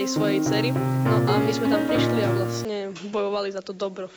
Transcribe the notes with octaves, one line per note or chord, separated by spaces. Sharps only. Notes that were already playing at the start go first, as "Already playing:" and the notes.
Already playing: C4
D#3
C3
C3
A#2 F4
G#4
C#4
C#4
D#4
D#4
A#2 C#4
A#2